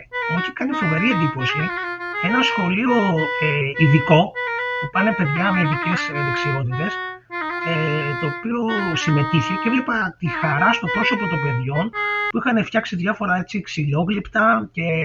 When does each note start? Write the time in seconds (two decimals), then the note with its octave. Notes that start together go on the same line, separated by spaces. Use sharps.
0.13 B4
0.22 A#4
0.37 F#4
0.72 D#4
0.81 D4
0.95 D4
1.10 D#4
1.40 F#4
1.50 G#4
1.60 F#4
1.69 F4
1.77 F#4
1.83 F4
1.99 F4
2.14 G#4
2.28 A#4
2.88 A#4
3.17 B4
3.76 B4
4.36 B4
4.47 A#4
4.59 B4
4.95 A#4
5.10 A#4
5.24 G#4
5.37 F4
5.45 D#4
5.54 D4
5.64 D#4
5.73 F4
5.83 D#4
5.93 B3
5.98 D4
6.13 F4
6.72 F#4
7.32 F4
7.41 D#4
7.50 F4
7.61 F4
8.69 F#4
8.79 F4
8.94 F#4
9.01 D4
9.08 D#4
10.26 F4
10.35 D#4
10.43 F4
10.57 A#4
10.86 B4
10.95 A#4
11.02 B4
11.16 A#4
11.75 B4
11.95 G#4